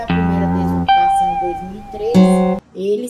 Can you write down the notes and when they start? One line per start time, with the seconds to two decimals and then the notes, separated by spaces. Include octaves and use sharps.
0.10 F2
0.89 G5
2.14 F#3 C5